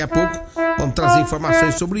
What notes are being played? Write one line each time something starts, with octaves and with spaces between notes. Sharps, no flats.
E4
E4
F4
E4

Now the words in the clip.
a pouco vamos trazer informações sobre